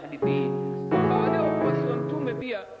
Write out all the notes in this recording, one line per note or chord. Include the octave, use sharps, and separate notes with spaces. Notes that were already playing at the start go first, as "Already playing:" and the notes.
C#3 F#3 G#4
A2 E3 F#4
G#4
A4
E4
D#4
C#3 E3 E4